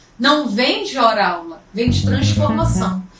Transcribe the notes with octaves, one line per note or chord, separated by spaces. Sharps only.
F#1
G2
G#2
G#2
A3
A#1
F#3